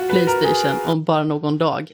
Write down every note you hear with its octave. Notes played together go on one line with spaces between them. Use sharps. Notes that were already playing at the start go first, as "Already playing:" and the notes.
Already playing: F4 F#4
B4
A#4
G#4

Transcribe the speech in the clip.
Playstation om bara någon dag.